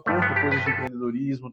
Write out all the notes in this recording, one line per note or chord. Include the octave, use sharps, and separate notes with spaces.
G2 F3 A3
B3
G4
B4
A4